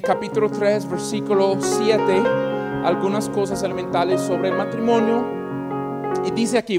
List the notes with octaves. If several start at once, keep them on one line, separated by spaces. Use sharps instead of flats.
C5
G#3 A#4
C#3
G#3
C#3
G#3
C#3
G#3
C#3
F#4
G#3 G#4
C#3
A#4
G#3 A#4
C5
C#3
G#3
C#3
G#3
C#3
C#3
A#3
F#3
C#3
C#3 D#5
A#3
F#3 C#5
C#3
C#3 A#4
G#4
A#3 A#4
F#3
C#3
C#3 G#4
A#3
G#4
F#3 F#4
C#3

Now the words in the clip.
capítulo 3, versículo 7, algunas cosas elementales sobre el matrimonio y dice aquí,